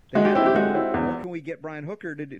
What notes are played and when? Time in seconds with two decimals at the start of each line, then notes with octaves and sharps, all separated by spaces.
0.15 G#3 F#4
0.25 G4
0.35 C4 E4 G4
0.46 G4
0.55 G#3 F#4
0.74 C4 E4
0.94 E2